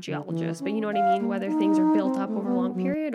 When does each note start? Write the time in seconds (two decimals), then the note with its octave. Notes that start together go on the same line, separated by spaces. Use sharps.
0.08 D3
0.28 E3
0.60 C#4
0.93 F5
1.20 A#3
1.46 D#4
2.03 C4
2.28 A3
2.45 B3
2.74 F#3